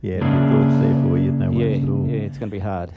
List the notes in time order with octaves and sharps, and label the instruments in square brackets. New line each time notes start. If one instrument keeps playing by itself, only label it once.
[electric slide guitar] C#3 A#3 C#4 D4 E4 G#4